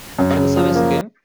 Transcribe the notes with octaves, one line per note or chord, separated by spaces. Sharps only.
F#2
C#3
F3
A#3